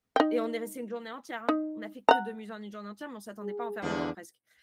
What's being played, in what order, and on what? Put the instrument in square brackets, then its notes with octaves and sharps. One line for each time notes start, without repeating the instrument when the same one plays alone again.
[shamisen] D#4 G5
D#4
F#5 A#5
[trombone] G#4
[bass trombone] E2 [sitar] D3 F3 D4 [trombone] G3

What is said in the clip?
Et on est resté une journée entière. hein. On a fait que deux musées en une journée entière, mais on s'attendait pas à en faire autant presque.